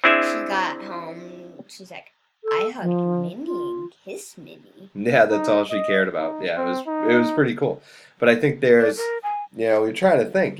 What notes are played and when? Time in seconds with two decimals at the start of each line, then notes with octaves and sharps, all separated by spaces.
0.04 C4 D4 E4 G#4 E5
2.44 A4
2.81 F3
3.46 F4
5.30 D#4
5.70 D#5
6.20 D#4
6.57 C4
6.87 D#4
8.79 D5
8.97 A#4
9.23 G#5